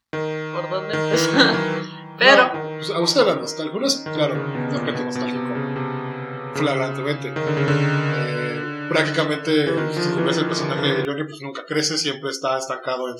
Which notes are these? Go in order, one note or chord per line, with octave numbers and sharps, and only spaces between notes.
D#3
D#3
E3
F#3
D#3
D#3
D#3
D3
C#3
B2
A#2
B2
B2
C3
C#3
C3
C#3
D#3
D3
C#3
D3
E3
D#3
F3
E3
D3
C#3